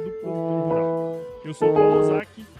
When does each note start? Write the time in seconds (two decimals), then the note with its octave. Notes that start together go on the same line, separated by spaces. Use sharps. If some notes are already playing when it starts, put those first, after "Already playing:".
Already playing: A4
0.25 E3
0.71 B4
1.62 D#3 A4
1.76 G#4
1.92 G#4